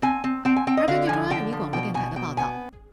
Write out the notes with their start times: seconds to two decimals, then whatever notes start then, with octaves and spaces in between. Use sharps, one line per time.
0.02 C4 G#5
0.24 C4
0.45 C4 G5
0.56 G#5
0.67 C4 G5
0.77 D#5
0.88 D3 F5
1.09 F3 G#5
1.30 D3 G5
1.53 F3
1.73 B2 G5
1.94 B2 G#5
2.16 B2 G5
2.37 B3 G#5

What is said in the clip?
而根据中央人民广播电台的报道。